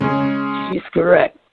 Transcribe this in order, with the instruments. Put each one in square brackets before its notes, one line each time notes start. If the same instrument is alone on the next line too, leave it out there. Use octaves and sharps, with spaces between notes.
[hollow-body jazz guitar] C#3 [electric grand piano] G#3 C#4 G#4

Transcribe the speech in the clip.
she's correct.